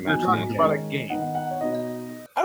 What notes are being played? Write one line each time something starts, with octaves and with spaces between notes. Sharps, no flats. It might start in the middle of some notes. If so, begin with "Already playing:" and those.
F#3 B3 D#4 G#5
D#3 G#3 C#4
D#3 B3 D#4 F#5
F#5
C#5
B2 B3 D#4 D#5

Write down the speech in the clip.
We're mention talking it. about a game. I